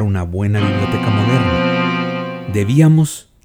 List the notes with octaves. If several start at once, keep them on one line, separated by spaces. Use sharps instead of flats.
B2 F3 C4